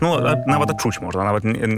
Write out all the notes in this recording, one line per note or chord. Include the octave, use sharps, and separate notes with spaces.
B2 D#5
E5
G#2 G5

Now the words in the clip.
Ну нават адчуць можна нават